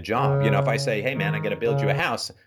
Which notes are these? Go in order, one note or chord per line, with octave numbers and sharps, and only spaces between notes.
C#3
D#3
C#3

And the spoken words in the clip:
job. You know, if I say, hey, man, I'm going to build you a house